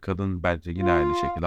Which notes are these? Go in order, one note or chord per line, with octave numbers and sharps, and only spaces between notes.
F4